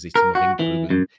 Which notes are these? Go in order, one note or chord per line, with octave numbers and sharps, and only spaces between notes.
A#4
F#4
E3
F#2